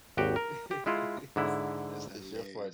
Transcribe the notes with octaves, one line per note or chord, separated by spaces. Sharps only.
G#1 D#2 F#4 G4 G5
A#4
G4
G#3 E4 F4
G#2 D3 E4